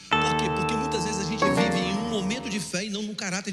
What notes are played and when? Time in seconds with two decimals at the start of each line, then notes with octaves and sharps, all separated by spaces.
0.13 D#2 A4
1.42 E2 C#3 F#3 C#5
1.57 A#3 D4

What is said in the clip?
Por quê? Porque muitas vezes a gente vive em um momento de fé e não num caráter